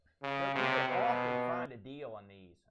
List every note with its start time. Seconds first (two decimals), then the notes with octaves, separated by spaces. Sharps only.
0.23 C#3
0.56 C3
0.88 B2